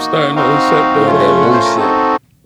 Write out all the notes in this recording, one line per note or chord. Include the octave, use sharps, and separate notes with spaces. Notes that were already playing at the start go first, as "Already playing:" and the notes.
Already playing: A#3 D#4 F#4
C4 D#4 F#4 F5
A3 C#4 F4
F#5
C5
A#4
C4 D#4 F#4 A4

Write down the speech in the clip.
starting to accept that. With that bullshit.